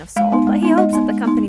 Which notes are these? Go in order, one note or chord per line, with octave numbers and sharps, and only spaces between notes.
G#3 F5
B3 D#4
G#3
B3 D#4
G#3 D#5
B3 D#4
G#3
B3 D#4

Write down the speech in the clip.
of salt, but he hopes that the company